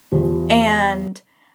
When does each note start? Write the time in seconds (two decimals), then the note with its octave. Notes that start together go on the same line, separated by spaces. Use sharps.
0.12 E2 F3 G3